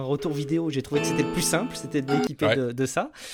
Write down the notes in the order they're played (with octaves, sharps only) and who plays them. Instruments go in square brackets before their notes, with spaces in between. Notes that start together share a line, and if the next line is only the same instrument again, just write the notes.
[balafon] G#4
[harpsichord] E2 A3 A5
[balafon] B3 G#4 [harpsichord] F5 F#5